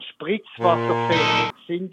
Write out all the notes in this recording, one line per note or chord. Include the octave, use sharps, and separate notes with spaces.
A#2
D#4 A4